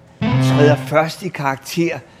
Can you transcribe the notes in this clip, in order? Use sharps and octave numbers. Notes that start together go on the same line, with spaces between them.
A3
B3
C3